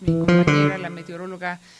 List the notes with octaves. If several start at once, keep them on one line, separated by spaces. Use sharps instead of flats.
E3
F3
D3